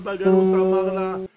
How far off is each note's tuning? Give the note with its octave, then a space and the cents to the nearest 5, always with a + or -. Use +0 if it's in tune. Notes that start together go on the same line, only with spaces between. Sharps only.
F#3 +30